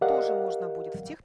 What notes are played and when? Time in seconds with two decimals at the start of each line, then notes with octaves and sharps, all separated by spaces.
0.01 G4 A#4 D5 D#5 F5 F#5